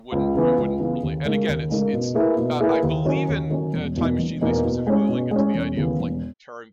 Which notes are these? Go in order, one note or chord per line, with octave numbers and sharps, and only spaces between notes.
C#2
C#3 E3 B3
C#2
C#3 E3 B3
D#2
C#3 G#3 D#4 A#4
D#2
C#3 G#3 D#4 A#4
B2
A#3 E4 G#4 B4
B2
A#3 E4 G#4 B4
D#2
D#3 F#3 C#4
D#2
D#3 F#3 C#4
E1
E2 B2 A#3 D#4
E1
E2 B2 A#3 D#4
B2
G#3 C#4
B2
G#3 C#4
E1
D#2 C#3 E3 B3
E1